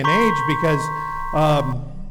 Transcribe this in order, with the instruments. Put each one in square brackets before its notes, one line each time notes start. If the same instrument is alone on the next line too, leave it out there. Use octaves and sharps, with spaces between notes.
[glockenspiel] A#5 C6 C#6 G6 B6